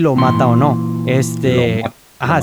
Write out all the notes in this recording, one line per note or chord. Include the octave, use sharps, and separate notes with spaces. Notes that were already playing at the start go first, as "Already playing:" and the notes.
A#2 E3 C6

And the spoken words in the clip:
lo mata o no. Este... ajá,